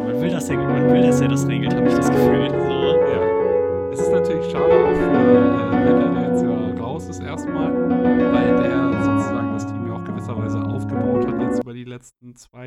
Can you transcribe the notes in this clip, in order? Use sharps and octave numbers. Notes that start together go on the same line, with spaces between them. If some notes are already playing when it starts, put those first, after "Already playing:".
Already playing: B3 D4
F#2
C#3 C#4 F4
B3 D4
F#2
B3
C#3 C#4
F3
F#2 B3 D4
C#4 F4
C#3
B3 D4
G#4
F#2 D4 F#4
F3 F4 G#4
F#2 G#4 B4
A4 C#5
F#2
A4 C#5
F#2 G#4 B4
F#2
F3 G#4 B4
F3
F3 G#4 B4
F#4 A4
F3 D4 F#4
C#4 F4
G#2 B3 D4
C#4
F3
C#4
F3 B3 D4
C#4 F4
F3 C#4
B3
F#2
F#2
F#2
F#2
D4
F3 C#4
B3
F3 C#4
B3
F3 B3 D4
C#4
F3 B3 D4
C#4
F3 C#4
G#2 C#4
G#2 C#4
G#2
F3
G#2
G#2 C#4
G#2
C#4
A2 B3
F#4
A2 C#4 F4
B3 D4